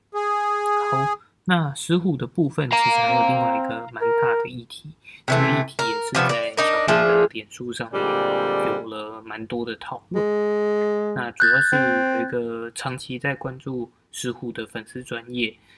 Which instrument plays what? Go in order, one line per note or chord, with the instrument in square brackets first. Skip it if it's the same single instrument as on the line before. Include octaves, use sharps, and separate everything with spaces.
[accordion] G#4
[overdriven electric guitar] F5 A#5
[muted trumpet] C4
A#4
[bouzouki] C3 E3 A3
A#4
C3 F3 B3 D4
D5
D4 D#4 A#4
F3 D4 G#4 E5
[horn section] A#2 D3 G3 G#3 C4 D5
[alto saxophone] G#3
[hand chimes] F#6 G6 A6
[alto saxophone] C4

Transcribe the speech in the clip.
好。那石虎的部分，其实还有另外一个蛮大的议题，这个议题也是在小编的脸书上面有了蛮多的讨论。那主要是有一个长期在关注石虎的粉丝专业，